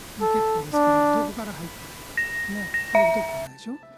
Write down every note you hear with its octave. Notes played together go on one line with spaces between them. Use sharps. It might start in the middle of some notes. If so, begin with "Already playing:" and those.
A4
D4
A#6
A#6
E5